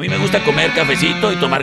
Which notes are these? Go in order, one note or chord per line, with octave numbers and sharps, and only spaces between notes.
D3
F#3
A3
C#4
B3
A3
F3